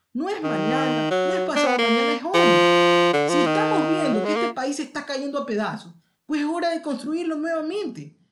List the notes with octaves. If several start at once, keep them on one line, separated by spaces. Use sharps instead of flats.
D#3
F#3
D4
B3
A#3
F3
D3
F3
D#3
F#3
G#3
A#3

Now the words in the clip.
No es mañana, no es pasado mañana, es hoy. Si estamos viendo que este país está cayendo a pedazos, pues es hora de construirlo nuevamente.